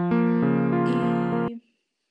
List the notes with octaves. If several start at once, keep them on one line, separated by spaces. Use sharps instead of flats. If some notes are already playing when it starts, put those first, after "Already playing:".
Already playing: F3
A#3
C#3
F4
F3
A#3